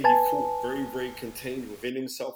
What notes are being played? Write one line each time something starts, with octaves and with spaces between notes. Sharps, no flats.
B4 G#5 A5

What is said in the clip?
He fought very, very contained within himself.